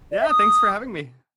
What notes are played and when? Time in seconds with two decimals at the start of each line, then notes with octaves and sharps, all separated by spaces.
0.12 D5
0.20 E5
0.29 D#6